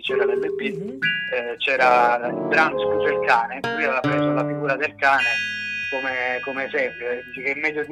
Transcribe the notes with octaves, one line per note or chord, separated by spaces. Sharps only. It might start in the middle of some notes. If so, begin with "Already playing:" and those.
G4 G#4
F#6 G#6 B6 D7 D#7 F7
D2 F3 B4 C#5 D#5
A#2 D3 D#3 F#3 A#3 E4
D2 G#4 C5
A#3
D3
F#6 G#6 B6 D#7 F7 G7